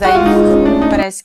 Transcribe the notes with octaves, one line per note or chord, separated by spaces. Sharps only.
F#4 G#4
F4
G#3 D#4
F4
C#4
A3 D4
D#4